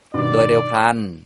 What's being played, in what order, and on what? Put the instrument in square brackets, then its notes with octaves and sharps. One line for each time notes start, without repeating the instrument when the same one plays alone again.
[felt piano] G2 B2 D#3 [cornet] D5